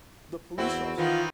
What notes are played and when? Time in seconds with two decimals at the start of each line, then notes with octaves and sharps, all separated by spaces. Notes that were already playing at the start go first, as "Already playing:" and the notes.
0.58 E2 C4 E4 F#4
0.98 D#3 E3 B3 F4